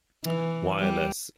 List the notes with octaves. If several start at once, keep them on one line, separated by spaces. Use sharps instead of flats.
E3
G3